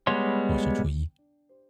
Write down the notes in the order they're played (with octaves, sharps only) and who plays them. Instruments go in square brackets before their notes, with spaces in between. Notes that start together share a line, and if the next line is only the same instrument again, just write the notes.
[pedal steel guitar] G3 G#3 B3 C#5 C6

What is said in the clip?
我是初一。